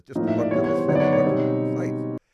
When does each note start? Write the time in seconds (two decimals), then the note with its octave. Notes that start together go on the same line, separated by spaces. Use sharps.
0.15 A2 F3 A#3 D#4
0.28 E5
0.39 D5
0.51 E3 G3 B3 C#5
0.64 C#5
0.76 C5
0.88 D3 F#3 B3 D#4 C#5
0.95 D5
1.00 C#5
1.13 C#5
1.24 B2 G3 C4 D#4